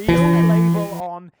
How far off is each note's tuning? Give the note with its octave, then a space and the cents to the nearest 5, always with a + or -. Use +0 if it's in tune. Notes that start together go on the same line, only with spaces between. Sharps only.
E3 +40